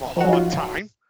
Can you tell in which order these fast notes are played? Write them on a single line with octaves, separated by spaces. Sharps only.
F3 F#4 F#3 D#4 F4